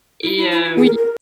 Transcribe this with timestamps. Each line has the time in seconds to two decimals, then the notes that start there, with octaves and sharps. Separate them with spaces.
0.23 E4
0.37 E4
0.51 E4
0.65 F4
0.77 G#4
0.86 A#4
0.97 A#4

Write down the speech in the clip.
et, oui.